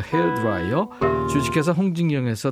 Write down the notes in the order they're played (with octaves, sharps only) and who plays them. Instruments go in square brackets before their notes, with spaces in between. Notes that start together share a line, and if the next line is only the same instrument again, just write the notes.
[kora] B3 B4 [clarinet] E4
[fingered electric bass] D#2 A#2 C#3 [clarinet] F4 [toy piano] G4 A#4 E5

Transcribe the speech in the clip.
헤어드라이어, 주식회사 홍진경에서